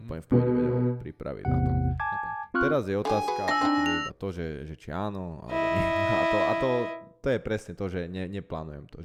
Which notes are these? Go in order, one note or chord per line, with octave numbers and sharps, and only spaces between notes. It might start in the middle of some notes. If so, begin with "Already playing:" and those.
B2
A1 E2 C3 F#5
G#5 A5 D6 G#6
C4 F4 C#6 F6 F#6
D3 F#3 G4 G#5
F#4 G#4 B4
F3 D4 A5 E6 A#6
C4 D4 D#4
F7
E4 D#5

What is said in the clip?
úplne v pohode vedel pripraviť na to. Chápem. Teraz je otázka akože iba to, že, že či áno alebo nie. A to, a to, to je presne to, že ne, neplánujem to.